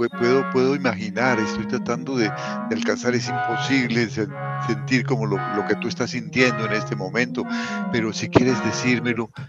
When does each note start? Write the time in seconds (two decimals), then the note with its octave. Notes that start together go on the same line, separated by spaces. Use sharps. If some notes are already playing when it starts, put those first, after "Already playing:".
0.12 F#3 C#4 G#4 C#5 F5
1.16 G#3 C#4 F4 A#4
1.68 G#3
1.81 F3
1.94 D#3
2.07 C#3
2.20 C#3 C#4 F4 B4 D#5 F#5
2.33 D#3
2.46 G#3
2.60 A#3
2.72 A#3
2.86 B3
2.99 A#3
3.12 B2
3.25 B2 D#4 G#4 B4 F#5
3.51 C#3
3.64 D#3
3.77 C#3
3.90 B2
4.03 C#3
4.16 D#3
4.29 C#3 G#3 C#4 G#4 C#5 F#5
4.81 C#3
5.33 B3 F4 G#4 D#5 F#5
5.59 F#3
5.86 F3
5.99 F3
6.12 D#3
6.24 D#3
6.37 C#3 B3 F4 G#4 D#5
6.56 B2
6.73 C#3
6.90 C#3
7.03 D#3
7.17 F3
7.29 B3
7.42 A#3 F#4 B4 F5
7.68 G#3
7.82 F#3
7.94 F3
8.20 F3
8.46 G#3 C#4 F4 A#4 D#5 F#5
8.59 F#3
8.66 D#3
8.73 C#3
8.86 D#3
8.99 D#3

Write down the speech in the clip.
puedo, puedo imaginar, estoy tratando de, alcanzar, es imposible sentir como lo, que tú estás sintiendo en este momento, pero si quieres decírmelo,